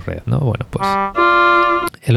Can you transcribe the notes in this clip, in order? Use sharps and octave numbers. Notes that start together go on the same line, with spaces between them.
G3
F4 D5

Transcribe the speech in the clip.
red, ¿no? Bueno, pues el